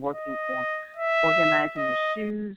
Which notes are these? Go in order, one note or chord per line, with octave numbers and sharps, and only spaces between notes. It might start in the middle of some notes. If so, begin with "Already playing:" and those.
D#5
E5
D#5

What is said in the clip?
working on organizing the shoes